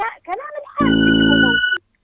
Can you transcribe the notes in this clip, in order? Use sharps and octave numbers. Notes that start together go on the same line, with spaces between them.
A1 F#6